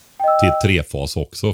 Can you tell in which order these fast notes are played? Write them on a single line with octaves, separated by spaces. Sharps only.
G5 D#5 E6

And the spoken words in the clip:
till trefas också.